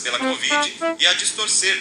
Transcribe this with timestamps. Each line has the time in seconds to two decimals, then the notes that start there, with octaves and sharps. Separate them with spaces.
0.20 C4
0.51 D4
0.81 E4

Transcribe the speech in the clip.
pela Covid e a distorcer